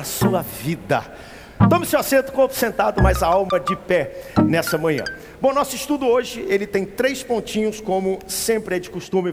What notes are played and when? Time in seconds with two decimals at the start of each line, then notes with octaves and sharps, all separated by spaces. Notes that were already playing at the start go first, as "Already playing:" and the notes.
0.21 B2 G3 A#3 A6
1.60 A2 E3 G3 A#3
2.98 C2 B2 G3 G#6
3.15 D#6
3.32 D6
3.50 D6
3.67 D6
4.36 G#2 D#3 G3 A#3 D#4 E6
4.67 F6
4.71 F#6
4.98 F#6
5.06 G6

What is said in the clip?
a sua vida. Tome seu assento, corpo sentado, mas a alma de pé nessa manhã. Bom, nosso estudo hoje, ele tem três pontinhos, como sempre é de costume,